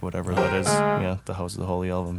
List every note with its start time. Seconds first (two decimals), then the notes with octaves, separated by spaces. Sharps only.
0.37 G4 A#4 C5
0.66 D2 G#3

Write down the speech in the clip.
whatever that is. Yeah, the House of the Holy Album.